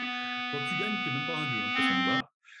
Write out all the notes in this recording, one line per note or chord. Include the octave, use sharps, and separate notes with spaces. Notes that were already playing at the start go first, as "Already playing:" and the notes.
Already playing: B3
C4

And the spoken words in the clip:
Hein. Quand tu gagnes, tu n'es même pas un dieu, hein, de toute façon. Voilà.